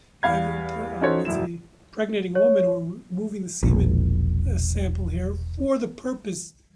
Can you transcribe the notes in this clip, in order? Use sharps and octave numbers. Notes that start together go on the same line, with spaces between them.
E2 G3 F5 B5 G#6
C#4 D#4 F#4 A4 C5 C#5
E1 F#2 E4 E7
C#5
E1 A#1